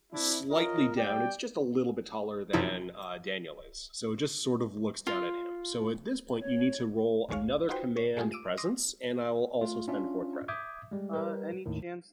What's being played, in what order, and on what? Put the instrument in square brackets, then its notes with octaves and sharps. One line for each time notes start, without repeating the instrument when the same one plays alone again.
[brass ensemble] C4 D4 E4
F4 A#4 C#5 D#5
G3 D5 G5
[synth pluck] F#2 C3 F3 D#4 E4
[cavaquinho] F4
[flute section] C#5
[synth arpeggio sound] A#1 D#2 G#2 G#3 C#5 F5
D#4 F4 F#4 B4 C5 G5
C#5
G#3 A3 F4 G4 G#4
D6 E6 D7 D#7
C6 D6 D#6 A#6
[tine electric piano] A3 F4
C#4 D4 F4 E5
E5 D6 D#6 G6 G#6
G3 G#3
G3 A#4 B4
D#2 A2 D#3